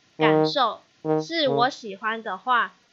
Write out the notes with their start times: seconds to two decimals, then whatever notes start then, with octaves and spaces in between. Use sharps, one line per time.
0.20 D#3
1.05 D#3
1.47 C#3